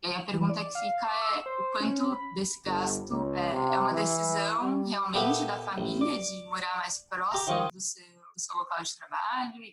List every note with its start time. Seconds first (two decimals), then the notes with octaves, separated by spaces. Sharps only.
0.34 E3
0.49 D5
0.75 F5
1.07 D6
1.22 E6
1.46 C5
1.80 C#4
2.12 B5
2.65 G1
3.10 C#2
3.52 C3
3.91 E3
4.62 G3
5.14 A#2 B3 G4 A4 B4 E5
5.78 A1
6.01 D5
7.31 G4 A#5
7.47 D#3 F3 F4 C#5 D#5